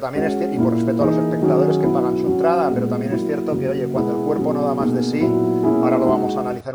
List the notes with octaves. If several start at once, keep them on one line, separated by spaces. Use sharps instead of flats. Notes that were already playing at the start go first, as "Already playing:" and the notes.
G#3 C#4 F#4
A#2 A#3 E4
E3 A#3 D#4 G#4
D#3 F#3 C#4 G#4
B2 F#3 B3 E4
F#3 C#4 F#4
A#2 G#3 B3
F#3 A#3 E4
C#3 F#3 A#3
B2 G#3 B3 E4 G#4
B2 F#3 C#4 G#4
B2 A#3 D#4 G#4
A#2 F#3 B3 E4
B2 A#3 C#4 E4 G#4
G#3 D#4 F#4